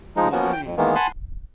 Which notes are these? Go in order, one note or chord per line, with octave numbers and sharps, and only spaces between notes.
F3 G#3 D#4
F3 A#3 B3 C#4 F#4
G5
F2
D#3 E3 G#3 A#3 B3
F#5 G#5 A5 B5 C6 F#6